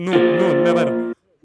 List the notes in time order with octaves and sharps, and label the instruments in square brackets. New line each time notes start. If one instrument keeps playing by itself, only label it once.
[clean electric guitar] A#2 F3